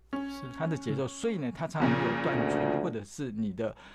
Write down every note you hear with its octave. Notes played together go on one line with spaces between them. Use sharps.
C#4
F2 A#2 C#3
D2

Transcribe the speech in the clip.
是。它的节奏，所以呢，它常常又有断句，或者是你的